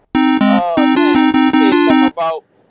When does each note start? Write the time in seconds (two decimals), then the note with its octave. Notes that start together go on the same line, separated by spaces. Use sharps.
0.15 C4 D#4
0.40 G#3 C4
0.77 C4 D#4
0.96 D4 F4
1.15 C4 D#4
1.34 C4 D#4
1.53 C4 D#4
1.72 D4 F4
1.90 C4 D#4